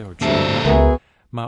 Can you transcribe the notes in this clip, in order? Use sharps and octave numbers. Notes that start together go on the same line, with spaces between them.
D2 G2 C3 A#3 A4 E5
C#2 B3 F#4 G#4 A#4 E5